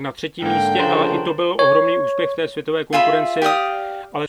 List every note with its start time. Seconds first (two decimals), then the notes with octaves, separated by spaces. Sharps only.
0.43 G#2 D3 A#3 G5
0.79 C#3 F3 D4 A#4 C5
1.59 C#5
2.93 F4 G#4 E5 B5
3.42 G4 D5 F5 D#6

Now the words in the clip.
na třetím místě, ale i to byl ohromný úspěch v té světové konkurenci ale